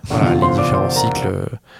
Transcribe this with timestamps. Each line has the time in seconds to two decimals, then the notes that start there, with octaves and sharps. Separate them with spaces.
0.10 F1 E2 D3
0.25 F4 F5
0.42 C5 C6
0.58 D5 D6
0.74 C5 C6
0.95 A#4 A#5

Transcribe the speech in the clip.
voilà, les différents cycles euh,